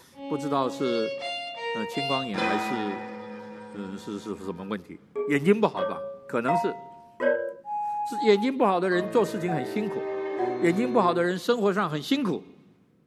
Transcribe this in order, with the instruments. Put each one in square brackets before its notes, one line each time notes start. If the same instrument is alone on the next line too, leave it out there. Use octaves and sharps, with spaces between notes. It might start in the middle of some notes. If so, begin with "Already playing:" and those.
[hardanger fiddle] C#4
C#5
F5
A#4
F5
[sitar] G#2 B4
[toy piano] G#4
C#5 D6
F5 A#5
F4 A#4 B4 C#5 D5
[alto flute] G#5
[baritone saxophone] A2 [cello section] E3 D#5 [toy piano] C#6
[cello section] D#4 A4 C5 [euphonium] G4 [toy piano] F#5
[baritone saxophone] B2 [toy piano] F4 D5 F#5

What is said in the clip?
不知道是呃青光眼还是嗯、是是什么问题，眼睛不好吧？可能是是眼睛不好的人做事情很辛苦，眼睛不好的人生活上很辛苦。